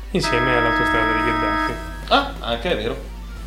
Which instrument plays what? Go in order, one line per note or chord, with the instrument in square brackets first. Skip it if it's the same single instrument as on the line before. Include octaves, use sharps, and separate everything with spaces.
[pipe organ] D#4 E5 G#6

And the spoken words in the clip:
insieme all'autostrada di Gheddafi. Ah, anche è vero.